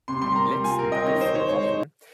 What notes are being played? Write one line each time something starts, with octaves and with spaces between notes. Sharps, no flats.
C3 C6
G3 C6
A#3 A#5
G3
F4 G#5
C4 A#4
C4 D#5
D#3 C#5
D#4 C5
D#4 C#5
G#3 C#5
D#4